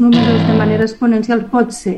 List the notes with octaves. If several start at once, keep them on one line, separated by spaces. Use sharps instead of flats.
F2 G#2 E3